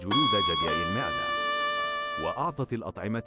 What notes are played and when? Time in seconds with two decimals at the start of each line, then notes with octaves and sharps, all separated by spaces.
0.11 C#6
0.70 D5